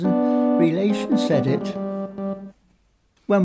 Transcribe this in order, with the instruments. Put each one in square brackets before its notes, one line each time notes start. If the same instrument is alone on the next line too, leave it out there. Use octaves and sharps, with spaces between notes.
[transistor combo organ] B3 D4
G#3 C4
B3 D4
G3 B3
F3 G#3
G3
G3
G3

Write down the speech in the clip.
and relations said it. When